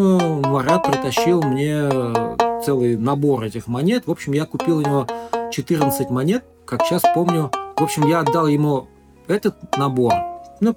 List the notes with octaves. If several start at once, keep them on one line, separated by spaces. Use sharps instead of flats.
G4
E4
E4
C#4
C4
A#3
G#3
C4
A#3
A#3
C4
G#3
A#3
A#3
C#4
E4
F4
G4
G4
G#4
A#4
A#4
G4
F4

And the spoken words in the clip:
э, Марат притащил мне целый набор этих монет. В общем, я купил у него 14 монет, как сейчас помню. В общем, я отдал ему этот набор. Ну,